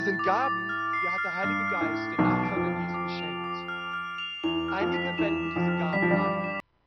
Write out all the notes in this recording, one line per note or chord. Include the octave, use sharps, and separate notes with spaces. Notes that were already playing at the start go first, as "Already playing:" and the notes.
Already playing: A2 A6
D6
D6
F6
C7
F6
G2 F6
F6
A2
A6
B1 B2 D6
D7
F2 F3
D6
D6
F7
D6
F6
F6
F7
E2 E3 F7
F6
F2 F3
B6
E2 E3 E7
D6
F2 F3
F6
G3 B6
F3
G2 G3
D6
E7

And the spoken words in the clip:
sind Gaben, die hat der Heilige Geist den Nachfolgern Jesu geschenkt. Einige wenden diese Gaben an